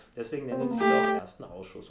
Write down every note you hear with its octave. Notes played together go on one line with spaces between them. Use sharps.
C4
B3
A#3
A3 G4